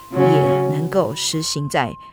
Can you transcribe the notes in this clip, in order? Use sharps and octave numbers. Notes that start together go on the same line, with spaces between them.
C#3 F#3 C#4